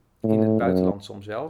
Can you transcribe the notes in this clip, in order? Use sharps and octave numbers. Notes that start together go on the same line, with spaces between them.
A2
F#2